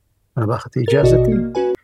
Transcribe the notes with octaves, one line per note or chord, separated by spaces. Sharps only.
G#4 A#4 A6
A1 B2 F#4 D5 D#5
A#3
C#4 F#4 B4 G#5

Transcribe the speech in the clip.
أنا باخذ إجازتي.